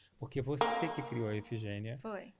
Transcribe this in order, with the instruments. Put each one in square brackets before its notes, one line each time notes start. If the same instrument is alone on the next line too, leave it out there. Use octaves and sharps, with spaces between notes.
[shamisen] A#3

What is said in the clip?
Porque você que criou a Efigênia, Foi.